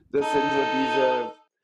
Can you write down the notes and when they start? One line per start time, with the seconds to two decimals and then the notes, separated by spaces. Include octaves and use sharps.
0.22 D#4 A4